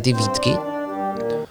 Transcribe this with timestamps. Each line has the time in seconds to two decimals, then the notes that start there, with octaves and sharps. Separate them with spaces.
0.11 G2 C4 C5
0.36 D4 D5
0.49 D#3
0.61 D4 D5
0.87 G2 G3 G4
1.12 A#2 A#3
1.26 D#3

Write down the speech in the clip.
ty výtky?